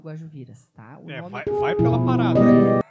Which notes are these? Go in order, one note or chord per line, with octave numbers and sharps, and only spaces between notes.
G#4
B2 F3 E4
G3 G#3 B3 G4 D5 D#5